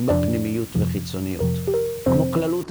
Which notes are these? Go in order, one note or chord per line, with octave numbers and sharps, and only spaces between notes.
F2 C3 F3 D4 D5
F2 C3 F3
F2 C3 F3 A#4
G4
A#4
F2 C3 F3 C4 C5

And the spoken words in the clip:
בה פנימיות וחיצוניות, כמו כללות